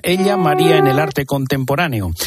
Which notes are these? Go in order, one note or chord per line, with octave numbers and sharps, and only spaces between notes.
F#4
G4